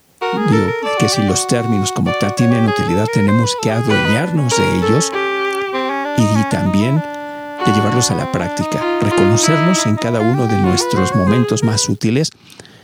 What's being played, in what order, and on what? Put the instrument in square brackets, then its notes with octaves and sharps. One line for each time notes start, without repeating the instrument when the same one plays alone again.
[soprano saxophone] F#4 [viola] A#4
[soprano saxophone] G#4
[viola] A4 [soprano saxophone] A#4
[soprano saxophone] A#4
[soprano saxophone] A4 [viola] D5
[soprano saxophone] F#4
G4
F#4
[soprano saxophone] F#4 [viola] D5
[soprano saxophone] F#4
[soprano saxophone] F#4 [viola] C#5
[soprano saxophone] G4
G#4
A4
A#4
C5
B4
A4
G4
G#4
[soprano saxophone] G4 [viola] B4
[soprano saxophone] D#4
D4
C#4
[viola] A#4
A4
G4
[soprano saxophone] C4
C#4
D4
D#4
C#4
D4
D#4
E4
D4
[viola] F#4
[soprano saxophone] B3
C4
D4
D#4
[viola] F4
F4
E4
[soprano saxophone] D#4
E4
F4
G4
G4
[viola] F4 [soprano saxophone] F#4
[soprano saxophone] B4
[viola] F#4 [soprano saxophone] C5
[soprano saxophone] C#5
[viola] G#4 [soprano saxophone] C5
[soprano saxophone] A#4
B4